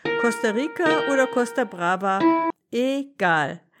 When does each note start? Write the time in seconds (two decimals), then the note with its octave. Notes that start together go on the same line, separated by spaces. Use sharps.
0.05 A#4
0.86 A#4 G5
2.20 E4